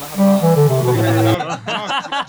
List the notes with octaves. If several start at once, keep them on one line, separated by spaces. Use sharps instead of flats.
G3
E3
D3
C3
B2
A2